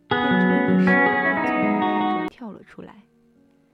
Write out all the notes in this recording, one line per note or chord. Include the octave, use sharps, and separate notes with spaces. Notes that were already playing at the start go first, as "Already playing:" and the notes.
B3 G#4
F#3
C#4
F#3
B3 C#4
G#4
C#4
E4
D#4
B3
G#3
F#4
F#4